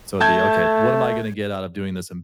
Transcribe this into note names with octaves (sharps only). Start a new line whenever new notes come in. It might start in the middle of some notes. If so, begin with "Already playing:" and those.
A3 A5 G6 G#6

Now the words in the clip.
So it'd be, okay, what am I going to get out of doing this in